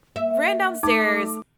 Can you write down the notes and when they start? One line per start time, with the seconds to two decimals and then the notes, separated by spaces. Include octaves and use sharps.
0.16 A#3 E5
0.83 A3 D#4 D6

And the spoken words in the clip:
Ran downstairs.